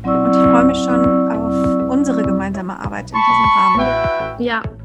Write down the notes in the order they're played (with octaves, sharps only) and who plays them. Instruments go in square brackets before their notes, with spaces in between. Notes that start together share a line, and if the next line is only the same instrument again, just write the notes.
[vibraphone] F#3 C4 E4 D5 C#6 E6
[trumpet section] A5 B5 C#6
E4 F#4 B4 E5 F#5 G5